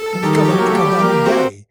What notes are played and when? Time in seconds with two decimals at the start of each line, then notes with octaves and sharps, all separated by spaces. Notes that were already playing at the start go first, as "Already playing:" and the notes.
Already playing: A4
0.23 D#3 G4
0.34 A4
0.45 F#3 G4
0.58 A#3
0.67 A3
0.74 G3
1.01 A#3
1.25 C4 F#4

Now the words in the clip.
Want ik kan, dan, ik kan daar niet Mm. bij.